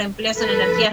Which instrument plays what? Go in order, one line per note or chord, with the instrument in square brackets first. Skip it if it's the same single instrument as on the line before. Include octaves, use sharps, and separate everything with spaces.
[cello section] D3 F3 A#3 A4 B4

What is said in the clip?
empleos en energías